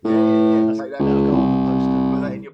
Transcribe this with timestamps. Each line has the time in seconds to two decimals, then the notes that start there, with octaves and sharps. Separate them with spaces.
0.05 A2
0.99 C#2
1.32 C2